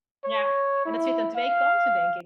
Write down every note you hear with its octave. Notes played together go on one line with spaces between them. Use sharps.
C#5
E4
F5